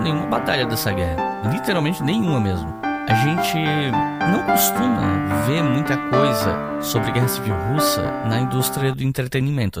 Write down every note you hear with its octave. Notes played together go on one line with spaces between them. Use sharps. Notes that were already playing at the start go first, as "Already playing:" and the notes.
Already playing: G2
D3
C3
D#3
C4
G3 A5
C3
D#3
A2
G3
A2
D4 G5
A2 G5
G3 F5
G2 G5
D3 A5
G2 G5
G3 F5
G2
D3
D2
D3
D4
A3 D5
D2
D3
C3
G3
C3
D4 D5
C3
G3
C3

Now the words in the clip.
nenhuma batalha dessa guerra. Literalmente nenhuma mesmo. A gente não costuma ver muita coisa sobre Guerra Civil Russa na indústria do entretenimento,